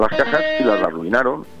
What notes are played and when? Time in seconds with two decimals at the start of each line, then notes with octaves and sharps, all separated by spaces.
0.12 D#4
0.19 A#4
0.26 A#3
0.33 D#4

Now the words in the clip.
las cajas y las arruinaron,